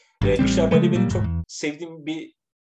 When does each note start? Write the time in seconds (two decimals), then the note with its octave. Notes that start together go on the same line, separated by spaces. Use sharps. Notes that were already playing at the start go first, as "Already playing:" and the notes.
0.22 G#1 G2 G3
0.39 A1 E3 G3 C4
0.71 C#3 F3 G#3 A3
0.95 A#2 F#3 G3 A#3
1.09 E1 G#2
1.24 E2